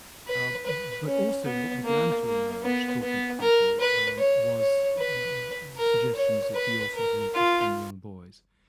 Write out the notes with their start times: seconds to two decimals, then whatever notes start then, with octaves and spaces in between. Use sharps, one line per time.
0.28 B4
0.66 B4
1.06 C#4
1.45 B3
1.84 A#3
2.23 A#3
2.63 B3
3.02 B3
3.41 A#4
3.80 B4
4.19 C#5
4.59 C#5
4.98 B4
5.77 A#4
6.16 C#5
6.55 B4
6.94 A#4
7.34 F4